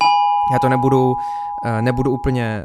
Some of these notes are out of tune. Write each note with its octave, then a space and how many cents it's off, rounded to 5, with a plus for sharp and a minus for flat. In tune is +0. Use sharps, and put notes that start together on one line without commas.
G#5 -15 B5 +0